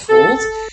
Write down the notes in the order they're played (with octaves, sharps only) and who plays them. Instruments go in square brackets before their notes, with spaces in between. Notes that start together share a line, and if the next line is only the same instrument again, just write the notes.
[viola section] A4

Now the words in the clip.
voelt.